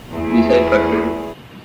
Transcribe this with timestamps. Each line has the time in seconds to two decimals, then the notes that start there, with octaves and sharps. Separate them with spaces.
0.12 E2 A3 E4 G#4